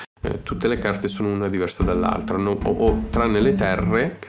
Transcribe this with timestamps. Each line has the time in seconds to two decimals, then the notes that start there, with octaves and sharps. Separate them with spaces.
0.23 D3
0.50 F3
0.76 G3
1.82 A3
2.61 B3
2.88 A3
3.14 A3
3.40 G3
3.59 E3
3.79 F3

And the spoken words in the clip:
eh, tutte le carte sono una diversa dall'altra, no, o, o, tranne le terre, che